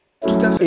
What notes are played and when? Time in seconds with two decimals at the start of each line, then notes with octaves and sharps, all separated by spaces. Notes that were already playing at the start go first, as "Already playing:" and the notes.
0.23 F#3 A3 C#4 E4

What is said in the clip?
Tout à fait.